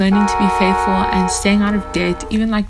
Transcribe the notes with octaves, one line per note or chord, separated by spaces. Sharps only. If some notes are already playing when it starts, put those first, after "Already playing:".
F#2 F#4 A4 A#4 F#5 G#5
F2 D#3 A4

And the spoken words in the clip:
learning to be faithful and staying out of debt, even like